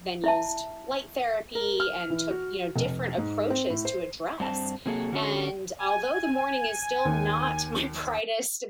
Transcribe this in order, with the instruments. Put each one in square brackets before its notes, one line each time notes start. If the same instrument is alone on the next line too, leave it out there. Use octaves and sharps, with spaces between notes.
[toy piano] E4 E5 A5
[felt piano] A#4
F6
E3
F#4
F1
G#2
C4
A2
C5
[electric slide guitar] G2 C4 A5
C3 F#3 A#3 G#4 A4
D3 C#4 F#4 G4 A4 C#5
[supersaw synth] G#5
[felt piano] D#2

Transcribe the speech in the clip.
then used light therapy and took, you know, different approaches to address. And although the morning is still not my brightest